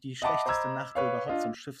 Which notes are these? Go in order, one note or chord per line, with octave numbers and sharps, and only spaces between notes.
D#5 E5 F#5 A5 B5 D6
C5 D#5 A#5 B5 E6 G#6
B4 C#5 F5
D4 F4 D#5